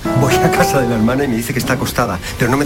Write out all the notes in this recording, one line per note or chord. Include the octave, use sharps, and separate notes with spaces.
B1 A2 E3 E4
F#4
G4
F#1 E2 C#3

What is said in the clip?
Voy a casa de la hermana y me dice que está acostada, pero no me